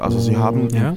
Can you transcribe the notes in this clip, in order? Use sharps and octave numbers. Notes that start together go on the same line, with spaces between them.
A#2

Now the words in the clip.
Also sie haben ja?